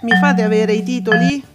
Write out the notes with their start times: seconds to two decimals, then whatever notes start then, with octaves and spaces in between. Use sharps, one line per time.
0.11 F#3
1.12 F3